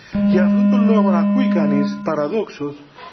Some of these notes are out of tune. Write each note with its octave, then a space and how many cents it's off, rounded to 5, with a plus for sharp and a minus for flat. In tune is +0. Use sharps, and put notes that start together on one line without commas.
G#3 -40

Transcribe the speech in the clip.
Για αυτόν τον λόγο να ακούει κανείς παραδόξως,